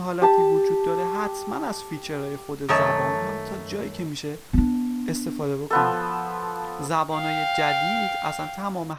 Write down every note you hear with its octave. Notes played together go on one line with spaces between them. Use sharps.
G4 A5
F#2 D#3 A3 C#5 A5
B3 D4
F3 B3 A4
F5 G5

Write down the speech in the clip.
حالتی وجود داره حتما از feature های خود زبان هم تا جایی که میشه استفاده بکنید. زبانهای جدید اصلا تمام